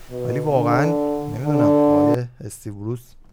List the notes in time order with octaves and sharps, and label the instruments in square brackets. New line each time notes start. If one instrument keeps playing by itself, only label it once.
[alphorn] B2
D3
D3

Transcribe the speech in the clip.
ولی واقعا نمی‌دونم آقای استیو بروس